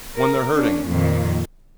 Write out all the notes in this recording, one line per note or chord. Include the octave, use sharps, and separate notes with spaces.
A#4
C#4 D4
F2 A#2 D#3